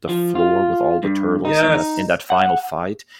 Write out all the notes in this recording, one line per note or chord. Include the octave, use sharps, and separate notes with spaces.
F3
F4
G2
D#4
F#5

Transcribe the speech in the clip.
the floor with all the turtles yes. in, that, in, that, final fight.